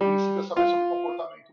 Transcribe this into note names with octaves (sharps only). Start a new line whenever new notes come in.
G3
F4